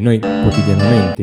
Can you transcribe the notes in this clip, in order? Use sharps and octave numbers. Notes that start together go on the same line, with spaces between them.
G2 G3 A3 D4
D3 E5 C#6
A#2 G#3 D5 D#5
B3 F#5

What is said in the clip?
noi quotidianamente